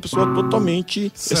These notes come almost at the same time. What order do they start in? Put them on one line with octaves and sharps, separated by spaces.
C3 F#3 A2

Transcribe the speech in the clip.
pessoa totalmente Sana.